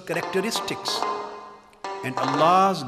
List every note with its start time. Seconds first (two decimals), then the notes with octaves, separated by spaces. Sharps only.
0.14 G3
0.23 F3
0.56 G3
0.88 G#3
0.96 A#3
1.02 G#3
1.84 G3
2.17 G3
2.23 F3
2.28 G3
2.34 D#3
2.39 F3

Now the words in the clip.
characteristics and Allah's